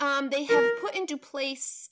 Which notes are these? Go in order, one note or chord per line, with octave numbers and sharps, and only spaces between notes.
A#4